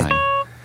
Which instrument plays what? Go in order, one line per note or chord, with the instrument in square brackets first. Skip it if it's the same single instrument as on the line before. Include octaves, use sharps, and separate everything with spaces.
[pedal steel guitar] C#5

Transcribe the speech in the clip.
はい